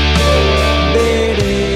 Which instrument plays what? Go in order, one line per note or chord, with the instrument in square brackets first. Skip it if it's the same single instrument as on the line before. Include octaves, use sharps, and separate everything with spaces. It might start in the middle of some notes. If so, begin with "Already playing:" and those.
[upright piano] A#4 [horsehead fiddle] D5
[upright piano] C5
G4 A#4
C5 D#5